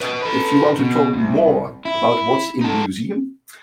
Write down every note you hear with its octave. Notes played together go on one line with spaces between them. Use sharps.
B4 D#5
A4 B4
B2
C2 F2
E4
D#4 A4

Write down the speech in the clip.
If you want to talk more about what's in the museum,